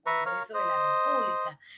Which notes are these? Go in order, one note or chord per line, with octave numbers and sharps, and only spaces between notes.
B4 E5 A#5 C#6
A#4 C#5 F5
C5 D#5